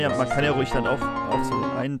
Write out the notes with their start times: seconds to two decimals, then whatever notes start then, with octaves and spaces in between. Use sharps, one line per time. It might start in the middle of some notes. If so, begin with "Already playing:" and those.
Already playing: G#3
0.09 A#2 D#5
0.31 F5
0.40 A#2
0.51 G5
0.71 A#2 A#5
0.86 F6
1.01 C#4 C#6
1.16 C6
1.31 C3 A#5
1.52 C6
1.63 C#4